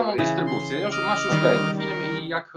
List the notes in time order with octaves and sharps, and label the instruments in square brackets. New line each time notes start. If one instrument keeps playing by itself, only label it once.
[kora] C#3 E3
[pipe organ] C6
D#5 D6 F6
[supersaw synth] D#3 G3
[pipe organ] A#4